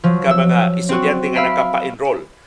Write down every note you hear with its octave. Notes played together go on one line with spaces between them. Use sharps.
F3 F#3
E6
C4 F#4
E5 F5 B5 B6 C7 D7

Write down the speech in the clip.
ka mga estudyante nga nakapa-enroll